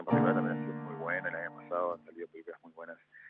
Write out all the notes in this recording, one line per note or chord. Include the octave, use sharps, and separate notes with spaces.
D3 A3 A#3 D5 G#5 A#5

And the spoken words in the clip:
en particular también ha sido muy bueno, el año pasado han salido películas muy buenas